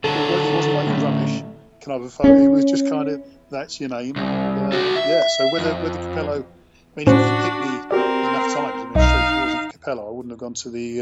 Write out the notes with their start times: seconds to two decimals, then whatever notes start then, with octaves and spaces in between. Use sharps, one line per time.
0.04 D3 F#3 A4
0.87 A2 A3 C#4
2.24 C#4
4.16 C2
4.72 F#4 A4
4.96 E5
5.58 F2
7.07 A2 C#4 D4 F#4 C5
7.91 C4 F#4 G4 A#4 D5
8.95 B1 D#4 D#5 F5